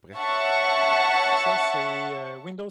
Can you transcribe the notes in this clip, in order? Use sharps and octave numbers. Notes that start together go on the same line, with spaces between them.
C#5 E5 F#5 A5 C#6